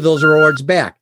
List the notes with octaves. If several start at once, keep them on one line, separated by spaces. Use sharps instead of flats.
F6